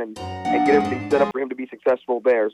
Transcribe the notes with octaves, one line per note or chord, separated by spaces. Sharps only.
F#2 F#5 A#5
A#3 D4 F#5
D2 G#3 G#4 A#4 F#5
G#2 D4
F3 G#3 B3 F4 G#4